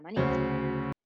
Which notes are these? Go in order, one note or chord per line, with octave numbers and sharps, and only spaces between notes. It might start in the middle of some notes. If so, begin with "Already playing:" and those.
D2 C#3 F#3 C5